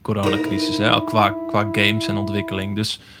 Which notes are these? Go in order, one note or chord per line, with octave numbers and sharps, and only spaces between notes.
D#4 E4 A#4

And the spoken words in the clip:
coronacrisis. Hè? Qua, qua games en ontwikkeling. Dus